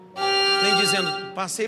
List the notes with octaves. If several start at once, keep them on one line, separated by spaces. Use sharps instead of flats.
G4 F6